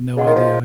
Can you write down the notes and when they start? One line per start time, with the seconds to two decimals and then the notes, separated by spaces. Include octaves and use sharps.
0.16 C#3 G#4 D#5 F#5 C6
0.27 D#3
0.35 F3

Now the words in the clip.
no idea how